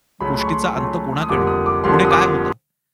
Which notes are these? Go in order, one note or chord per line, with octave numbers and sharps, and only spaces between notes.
C#2 C#3 F#3 A3 B5
B5
C#6
C6
C#6
C#2 C#3 F#3 A3
D#6
F1 F2 D3 G3 A#3 D6
D#6
D6
F1 F2 D3 G3 A#3 C6
D#6
D6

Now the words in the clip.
गोष्टीचा अंत कोणाकडे? पुढे काय होतं?